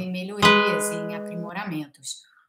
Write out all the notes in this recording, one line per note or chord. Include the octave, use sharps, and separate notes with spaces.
G#3 B4